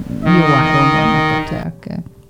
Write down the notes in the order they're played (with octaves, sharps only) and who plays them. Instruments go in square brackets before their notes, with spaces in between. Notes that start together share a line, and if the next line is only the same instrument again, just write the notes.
[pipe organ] D#3 [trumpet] D#5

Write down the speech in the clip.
jó áron vannak a telkek.